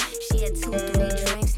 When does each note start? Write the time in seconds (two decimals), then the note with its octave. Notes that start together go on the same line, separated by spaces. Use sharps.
0.11 A#4
0.31 A4
0.52 E4
0.72 G3 F4
1.00 G3
1.13 A4
1.18 G4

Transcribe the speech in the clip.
She had two, three drinks.